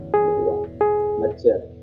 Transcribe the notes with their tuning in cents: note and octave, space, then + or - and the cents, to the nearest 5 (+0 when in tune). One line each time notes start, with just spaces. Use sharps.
G#4 +0
G#4 +10